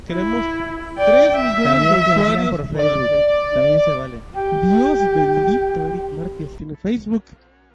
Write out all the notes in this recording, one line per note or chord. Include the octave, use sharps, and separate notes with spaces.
E4
D5 G5
E5
D5
G4 G5